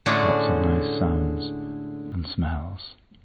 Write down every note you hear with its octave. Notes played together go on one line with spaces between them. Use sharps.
A2 D3 G#3 C#4 D4 F#4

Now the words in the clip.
lots of nice sounds and smells.